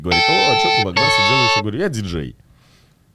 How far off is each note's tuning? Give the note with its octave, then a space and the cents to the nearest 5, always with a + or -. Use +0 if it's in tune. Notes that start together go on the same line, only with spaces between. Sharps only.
A4 +0 G5 -25
A4 +0 C#5 +0